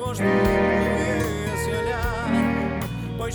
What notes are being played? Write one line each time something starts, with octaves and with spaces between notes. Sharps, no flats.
G3 G#3 D#4 F4 B4
A#4
G3 A#3 C#4